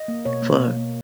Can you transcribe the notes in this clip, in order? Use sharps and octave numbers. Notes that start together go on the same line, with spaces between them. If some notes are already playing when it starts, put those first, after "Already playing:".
Already playing: D#5
A#3
B2 C#5
A#3
B2
A#3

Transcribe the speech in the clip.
For,